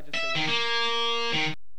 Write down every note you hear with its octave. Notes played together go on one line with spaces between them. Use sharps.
E5
D#3
A#3
D#3